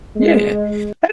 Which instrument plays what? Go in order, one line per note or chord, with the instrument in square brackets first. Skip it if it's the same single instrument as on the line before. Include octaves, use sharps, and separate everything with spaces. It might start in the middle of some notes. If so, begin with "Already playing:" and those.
[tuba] G#3